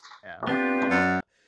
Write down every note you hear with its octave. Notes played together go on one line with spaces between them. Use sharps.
B3 C4 D4 F4 G4
F#2 D5